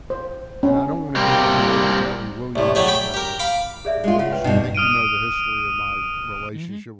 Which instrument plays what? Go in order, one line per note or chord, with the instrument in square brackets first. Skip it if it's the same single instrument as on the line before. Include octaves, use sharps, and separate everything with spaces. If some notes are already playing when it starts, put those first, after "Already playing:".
[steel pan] C5
C#4
[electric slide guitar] G3 A#3 C4 G4
[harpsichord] C2 A2
F#3 A3 G4 G#4
G5 B5
G4 A#4
F5 B5 D6
[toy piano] G#4 D5 E5
[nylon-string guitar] G#3 F4
[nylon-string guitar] C#3 [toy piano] F4 F#5
[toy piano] B4 G5
[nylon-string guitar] G2 B2 [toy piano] D#4 G5
[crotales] D#6 F6 D7 D#7